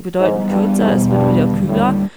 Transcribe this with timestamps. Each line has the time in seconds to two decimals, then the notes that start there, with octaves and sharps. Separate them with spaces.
0.20 G#2 E3 G3 B3
0.50 G2
0.80 E2 G#2 B2 G3
1.10 G2
1.39 D#2 D3 G3
1.69 A2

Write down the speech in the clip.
bedeutend kürzer, es wird wieder kühler.